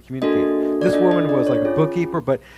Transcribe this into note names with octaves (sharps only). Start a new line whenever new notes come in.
A#3 D4 F#4 A4 D#5
D5
D4 F4 A4 D#5
D#5
D5
C#5
C#4 F4 G#4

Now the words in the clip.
communicate. This woman was like a bookkeeper, but